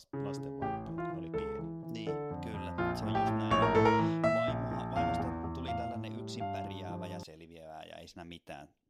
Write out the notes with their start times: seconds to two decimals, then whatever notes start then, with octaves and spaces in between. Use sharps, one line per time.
0.13 C#3
0.37 C#3
0.62 A1 G4
0.86 E3
0.98 F4
1.10 E3
1.34 C#2 A4
1.59 E3
1.83 E3
2.06 D3 A4
2.31 F2
2.54 F2
2.78 A#1 F4
3.03 A2
3.15 G4
3.27 A2
3.51 A#1 C#5
3.62 A#4
3.75 A2 A4
3.85 A#4
3.99 E3
4.23 A#2 E5
4.47 A#1
4.71 A#1
4.96 E2 F5
5.19 E2
5.44 E2
5.68 A2 F5
5.92 A2
6.16 G3
6.40 G2 F5
6.64 G2
6.89 F3